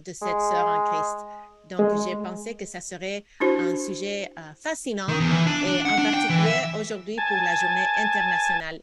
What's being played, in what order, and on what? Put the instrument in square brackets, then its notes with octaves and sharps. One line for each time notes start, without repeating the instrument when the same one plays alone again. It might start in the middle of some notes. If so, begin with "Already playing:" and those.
[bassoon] G#3
[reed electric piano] G#3
[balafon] D4 E4 F#4 C5
[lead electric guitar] D#3
E2
E3
D4
D4
F#5
D4
G5
E3
E5
[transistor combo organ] G#5 A5